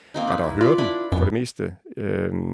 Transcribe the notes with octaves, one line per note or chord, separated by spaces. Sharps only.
A#3 C4 D#4
B4
E4
F4 B4 D5
D4 E4 B5
F#2 B3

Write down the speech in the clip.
rettere hører dem, for det meste øh,